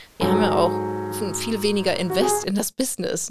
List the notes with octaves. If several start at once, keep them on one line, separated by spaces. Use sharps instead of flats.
G#2 F#3 A4
F#4
G#4